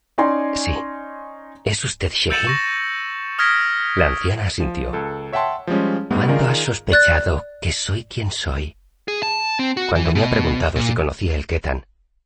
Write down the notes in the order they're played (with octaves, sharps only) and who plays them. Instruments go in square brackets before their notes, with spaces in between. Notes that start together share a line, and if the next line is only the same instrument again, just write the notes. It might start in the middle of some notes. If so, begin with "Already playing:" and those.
[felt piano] C#4 D#4 D5 G#5 C6
[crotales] E6 G6 A6 C#7 E7 F#7
C#6 A#6
D#6 F6 G#6 A#6 B6 D7
[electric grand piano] F3
C#2 A4
C#5 E5 F#5 G5 A5 C6
F3 G3 G#3 C#4
G#2 G3 A3 B3
D#3 D#4 F4 G#4 A#4 D5
[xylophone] D5 F#6 A6
[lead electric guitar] G#4
A5
C4
F#4
E3
B2
A#2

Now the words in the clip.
Sí. ¿Es usted Shehin? La anciana asintió. ¿Cuándo has sospechado que soy quien soy? Cuando me ha preguntado si conocía el Ketan.